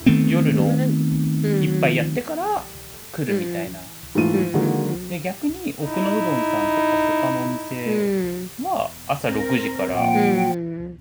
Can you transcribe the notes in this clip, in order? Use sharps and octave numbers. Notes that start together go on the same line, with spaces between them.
D#3 A3 B3 C4
G#2 E3 A3 F4 D#7
D3 D#3 G#3 A#3 F#4
D#4 E4
C4 A#4
A#2 F3 F#5 G5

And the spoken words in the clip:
夜ののいっぱいやってから来るみたいなうんうんで逆に奥のうどんさんとか他のおうん。う店ん。は朝6時から、うん。